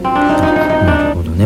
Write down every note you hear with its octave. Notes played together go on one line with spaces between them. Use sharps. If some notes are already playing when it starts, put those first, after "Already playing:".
C4
D4
D#4
D#4
D#4
D#4
D4